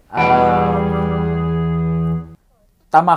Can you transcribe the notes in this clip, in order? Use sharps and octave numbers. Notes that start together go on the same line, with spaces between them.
E2 E3 G3 G#4 F#5 B5 D7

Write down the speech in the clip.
Ah, tama